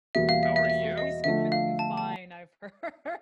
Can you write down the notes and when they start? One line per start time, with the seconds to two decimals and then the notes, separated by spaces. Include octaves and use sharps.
0.15 E2 B2 G3 A#3 E5
0.29 F5
0.43 E5
0.56 E5
0.70 E5
0.98 D#5
1.24 D3 F3 A3 E5
1.52 F5
1.79 A5
1.98 A5